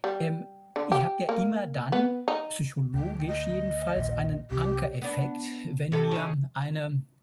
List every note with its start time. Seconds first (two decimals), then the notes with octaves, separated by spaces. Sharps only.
0.04 G3
0.76 D3
0.92 G4
1.29 A#3
1.92 B3
2.28 D#4
2.94 D2 G5
3.27 D#5
3.96 A#1 D#2 A#2
4.51 C2 C3 G4
5.02 B3 D4
5.92 C3 A4
6.11 C#3 D#4